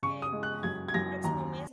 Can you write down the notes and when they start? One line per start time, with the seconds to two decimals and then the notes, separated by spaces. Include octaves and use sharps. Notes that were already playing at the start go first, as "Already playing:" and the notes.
0.03 C#3 C#6
0.22 D#6
0.32 G#3
0.43 F#6
0.63 F#2 G#6
0.88 G#6
0.94 F#2 A#6
1.24 D#2 A#5